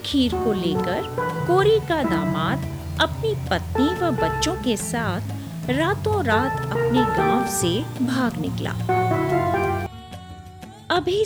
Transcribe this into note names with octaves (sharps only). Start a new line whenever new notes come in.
E2
A3 F#4
F#3
B2 A4
D4
E3 B4
C#3
D#2
G#3
F#3 E4 E5
C#3
E2
E2
D#3
C3
E2
E2
F3 A4 A5
C3
C2 A4 A5
G#3
G#3
E3
G#2
C#4
E3
C#3
F#2
F#2
D#3 A4 A5
C3
D2 A#4 A#5
G#3 A4 A5
A#3 G4 G5
G3
A#2
D4
A#3
F3
A2
A2
F3 F#4 F#5
C#3 E4 E5
F#2 F4 F5
F#2 G4 G5